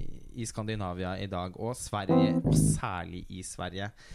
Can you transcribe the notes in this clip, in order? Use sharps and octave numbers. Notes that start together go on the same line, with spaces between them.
E3 B3 C4
G#1 D#2 C#3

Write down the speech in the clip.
I Skandinavia i dag, og Sverige, og særlig i Sverige.